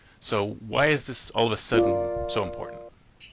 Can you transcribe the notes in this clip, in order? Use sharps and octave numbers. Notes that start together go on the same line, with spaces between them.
F4 A#4 D5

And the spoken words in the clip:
So why is this all of a sudden so important?